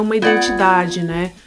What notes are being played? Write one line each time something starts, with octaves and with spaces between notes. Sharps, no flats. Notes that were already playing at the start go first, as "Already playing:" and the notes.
B3 F4 D5 F#5 G#6